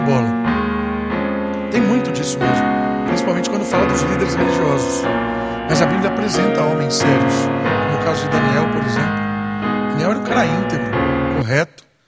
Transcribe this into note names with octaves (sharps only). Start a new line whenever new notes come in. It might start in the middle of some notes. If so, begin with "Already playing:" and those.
Already playing: A#2 F#3 A#3
D#2 D#3 G#3
F2 F3 G#3 C#4
C#3 F#3 B3
C#2 B2 G#3 D#4 F#4
F2 F3 A#3 C#4
F1 D#2 C#3 F3 B3
F#2 F3 B3
B1 A#2 F#3 A#3 F4
B1 A#2 F#3 C#4 F#4
C#3 F#3 A#3 D#4 A#4
G#1 F#2 C#3 F3 A#3
A#1 G#2 D#3 G#3 B3
A#1 A#2 G#3
G#2 D#3 G#3
B2 G#3 D#4 G#4
A#1 A#2 F#3 B3
F1 D#2 C#3 F3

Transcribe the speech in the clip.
bola. Tem muito disso mesmo, principalmente quando fala dos líderes religiosos. Mas a Bíblia apresenta homens sérios, como o caso de Daniel, por exemplo. Daniel era um cara íntegro, correto,